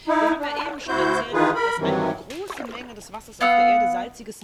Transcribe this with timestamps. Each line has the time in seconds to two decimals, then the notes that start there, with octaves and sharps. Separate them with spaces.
0.08 D#4 E4
0.38 D4
0.87 D2 E4 F#4 C5 G6
1.33 D#3 E3 D#4 F4 G#4 B4
1.55 A#4 B5
1.78 G2 C3 D#3 E3 F#3
3.41 B3 F5 F#5 E6